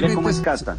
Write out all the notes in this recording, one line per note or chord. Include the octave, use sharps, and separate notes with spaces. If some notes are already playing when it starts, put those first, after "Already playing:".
E3 F#4
E3